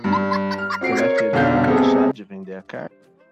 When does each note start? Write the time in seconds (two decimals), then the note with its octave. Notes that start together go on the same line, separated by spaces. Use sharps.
0.04 G2
0.58 F6
0.81 C4 F#4 C7 D7
0.98 A#4 C#5
1.32 F1 B1 D3 F5 G6
1.67 C3 G#3 B3 C4 G#4 A4